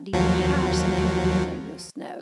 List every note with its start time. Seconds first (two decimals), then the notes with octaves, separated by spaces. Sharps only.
0.13 D#2 F3 F#3